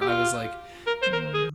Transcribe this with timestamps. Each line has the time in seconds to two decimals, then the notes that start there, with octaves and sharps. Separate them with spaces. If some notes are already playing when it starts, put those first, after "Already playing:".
0.01 G4
0.09 F4
0.87 A#4
1.02 C5
1.13 A#4
1.34 G#4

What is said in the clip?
I was like, you know,